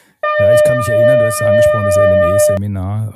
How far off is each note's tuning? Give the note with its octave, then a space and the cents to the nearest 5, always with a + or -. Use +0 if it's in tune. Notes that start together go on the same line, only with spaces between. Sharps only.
D5 +45